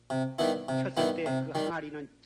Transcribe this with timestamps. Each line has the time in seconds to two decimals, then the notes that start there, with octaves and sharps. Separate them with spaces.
0.10 C3
0.39 D#3 G3 B3 E4
0.68 C3
0.97 D#3 G3 B3 E4
1.26 C3
1.55 D#3 G3